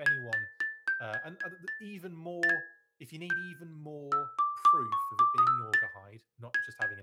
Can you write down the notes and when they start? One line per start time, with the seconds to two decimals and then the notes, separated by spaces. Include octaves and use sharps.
0.06 G#6
0.33 A6
0.60 A6
0.88 G6
1.14 G#6
1.40 G#6
1.68 A6
2.43 A6
2.49 G#6
3.30 G6
4.12 E6
4.39 D6
4.65 D6
4.92 C#6
5.19 D6
5.38 D#6
5.47 E6
5.74 A6
6.54 G#6
6.82 G#6